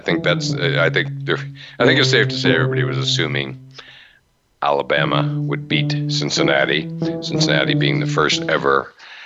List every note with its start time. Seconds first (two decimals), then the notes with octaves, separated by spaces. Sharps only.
0.10 E3
0.24 D#3
0.37 D3
0.50 C#3
1.80 C3
2.46 C3
4.97 D#3
5.06 D3
5.71 D3
6.37 E3
7.02 E3
7.34 D#3
7.66 D3
8.32 E3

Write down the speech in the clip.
think that's. I think there. I think it's safe to say everybody was assuming Alabama would beat Cincinnati. Cincinnati being the first ever